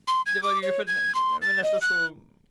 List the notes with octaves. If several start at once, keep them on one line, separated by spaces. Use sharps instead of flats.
C6
G#6
D6
C#5
G#6
C6
A6
D#5
F#6